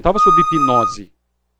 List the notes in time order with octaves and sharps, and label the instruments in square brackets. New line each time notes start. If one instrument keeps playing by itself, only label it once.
[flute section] D#6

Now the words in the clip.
estava sob hipnose. Ele